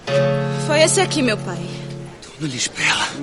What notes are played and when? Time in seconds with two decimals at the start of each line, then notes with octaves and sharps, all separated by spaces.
0.07 C#3 F3 A3 G#4 A4